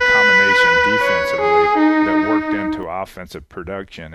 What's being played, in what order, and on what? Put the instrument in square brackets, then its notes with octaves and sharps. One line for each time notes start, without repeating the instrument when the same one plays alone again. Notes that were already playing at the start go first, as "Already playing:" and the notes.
Already playing: [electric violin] B4
C#5
G#4
D#4